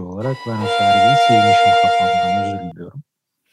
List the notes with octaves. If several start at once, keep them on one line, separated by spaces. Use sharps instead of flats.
B5
A#4 F5